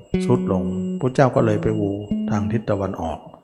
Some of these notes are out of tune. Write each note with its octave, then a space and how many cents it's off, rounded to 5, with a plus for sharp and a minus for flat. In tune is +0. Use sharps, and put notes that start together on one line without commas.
F#3 -5
E3 +5
A3 -45